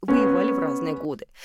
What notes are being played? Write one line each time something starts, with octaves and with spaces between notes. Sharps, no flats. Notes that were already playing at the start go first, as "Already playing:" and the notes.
B3 C#4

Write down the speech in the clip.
воевали в разные годы.